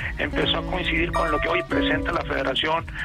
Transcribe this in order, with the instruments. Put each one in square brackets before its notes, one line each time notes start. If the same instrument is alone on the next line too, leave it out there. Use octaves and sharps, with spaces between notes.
[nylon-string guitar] E3 C#4
[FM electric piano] E5 D6 A#6
[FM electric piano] C#4 [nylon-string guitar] B4 D5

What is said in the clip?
empezó a coincidir con lo que hoy presenta la Federación,